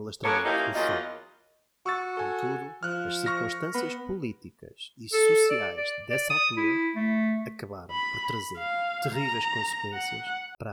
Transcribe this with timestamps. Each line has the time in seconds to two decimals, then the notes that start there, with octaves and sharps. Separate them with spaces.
0.23 A#3 B3 C#4 A4 C#5
0.45 F3 A#3 C#4 D#4 E4 G4
0.75 E2 F#3 A#3 D#4 F4 D#5
1.86 F#4 C#6 E6 A6
2.17 A4 G#5
2.83 F3 F6 F#6
3.26 C#6 F6 A#6
3.75 B3 B5
5.13 A4
5.50 D5
5.77 D5
6.10 D5
6.30 D#6
6.57 E4
6.95 A3
7.91 B5
8.59 F5
9.15 A#5
9.94 F#5